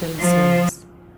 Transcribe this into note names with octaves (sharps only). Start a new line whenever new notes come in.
F3